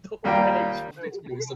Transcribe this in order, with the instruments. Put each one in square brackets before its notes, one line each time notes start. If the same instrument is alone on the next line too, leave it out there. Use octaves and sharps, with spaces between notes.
[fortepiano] D#2 G3 A#3 F4 G5